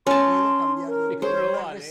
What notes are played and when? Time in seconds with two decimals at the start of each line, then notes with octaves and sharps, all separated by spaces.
0.07 C#4 A5 C6
0.88 A#4
1.22 C5 C#5